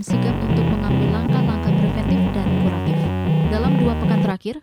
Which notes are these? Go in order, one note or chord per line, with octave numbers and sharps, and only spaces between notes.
B2 F#3
F#1
E2 C3 E3
F#1
E2 C3 E3
E2
C#3 E3 G3
E2
C#3 E3 G3
G1
F2 C#3 F#3
G1
F2 C#3 F#3
F#2
D#3 F#3
F#2
D#3 F#3
D#2
D#3 F#3
D#2
D#3 F#3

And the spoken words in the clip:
sigap untuk mengambil langkah-langkah preventif dan kuratif. Dalam dua pekan terakhir,